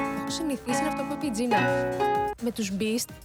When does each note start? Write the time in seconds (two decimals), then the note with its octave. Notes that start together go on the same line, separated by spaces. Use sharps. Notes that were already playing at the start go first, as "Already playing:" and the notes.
Already playing: E3 A3 C#4 A4
0.69 E3 A3 C#4
1.51 G#4
1.56 B2 F#3 C#4 F#4
2.00 G#4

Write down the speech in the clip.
Το έχω συνηθίσει είναι αυτό που είπε η Τζίνα. Με τους Beast,